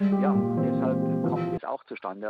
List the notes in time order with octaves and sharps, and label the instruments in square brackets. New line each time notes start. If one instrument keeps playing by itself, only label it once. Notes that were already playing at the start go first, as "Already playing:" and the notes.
Already playing: [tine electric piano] G3 [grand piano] G#3
[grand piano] G4
A#2
[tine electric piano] E3 [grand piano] C4
[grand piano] G#3
G4
[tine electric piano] E3 [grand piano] F3